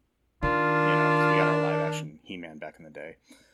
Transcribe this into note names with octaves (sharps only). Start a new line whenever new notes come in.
D#3 D4 F4 A#4